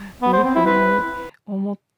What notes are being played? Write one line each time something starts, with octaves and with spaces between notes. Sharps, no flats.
B3
C5
C4
E4
B4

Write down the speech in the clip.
というふうに思っ